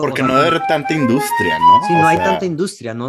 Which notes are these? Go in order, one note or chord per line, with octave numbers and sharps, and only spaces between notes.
E6
G5
G5
C5
G#4
A#5
B5
G#5
A5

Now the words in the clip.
Porque no debe haber tanta industria, ¿no? Sí, no hay tanta industria, ¿no?